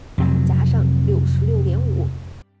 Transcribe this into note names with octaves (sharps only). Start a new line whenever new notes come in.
F2 C3 F#3